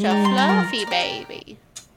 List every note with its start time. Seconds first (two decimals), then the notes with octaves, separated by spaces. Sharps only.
0.11 D#4 G4 D5 A#5
0.25 C6
0.38 A#5
0.49 F4 A#4 D5
0.87 G4 D5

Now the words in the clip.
Such a fluffy baby.